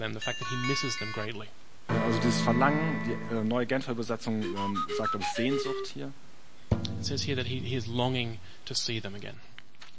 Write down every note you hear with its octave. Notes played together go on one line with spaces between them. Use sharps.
A6 F7
C#6 F#6
C#6 A6 C#7
C7
A#1 A2 E3 A3
F4
B5
D#6
G#4
E6
G#5
D5
G#4
G4
F#2 A2 E3 A#3